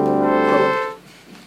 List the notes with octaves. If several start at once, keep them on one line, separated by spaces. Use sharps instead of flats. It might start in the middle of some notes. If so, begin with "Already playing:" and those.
Already playing: D2 D3 G3 C4
A4 C5